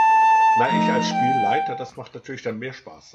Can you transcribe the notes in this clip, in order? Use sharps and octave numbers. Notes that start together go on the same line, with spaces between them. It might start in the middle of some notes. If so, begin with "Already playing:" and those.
Already playing: A5
F3 A3 D#4 A#5
G5